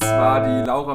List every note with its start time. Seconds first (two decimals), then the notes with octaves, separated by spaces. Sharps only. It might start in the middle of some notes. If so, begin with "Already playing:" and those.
0.01 A2